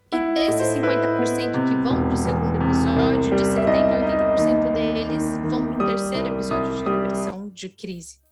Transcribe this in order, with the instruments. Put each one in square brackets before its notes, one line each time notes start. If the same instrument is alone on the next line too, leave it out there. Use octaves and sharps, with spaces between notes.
[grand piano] E4 F#5
D#5
A2
C5
E4 B4
B3
C3
E1
E2
C3
C2
G3
E5
C2 D#5
D#4
D#2
D#2
D#3
D#3
G3 D#6
C2
C2 D#6
G3 D#6